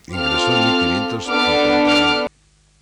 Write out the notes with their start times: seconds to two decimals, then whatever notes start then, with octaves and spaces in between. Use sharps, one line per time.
0.14 C4 F4 A4 D6 F6
1.29 B3 D4 A4 D6 F6
1.87 D6 F6